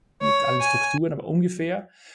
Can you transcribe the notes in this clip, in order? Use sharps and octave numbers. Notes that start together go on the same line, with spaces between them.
C#5
G#5